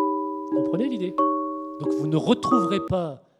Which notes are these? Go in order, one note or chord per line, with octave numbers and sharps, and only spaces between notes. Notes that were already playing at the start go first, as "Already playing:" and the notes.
Already playing: D#4 G4 C#5 B5
D#4 G4 C#5
D#4 G4 C#5 C#6
D#4 G4 C#5
C#6
E4 A#4 C#5 D#6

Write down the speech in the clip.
Comprenez l'idée? Donc vous ne retrouverez pas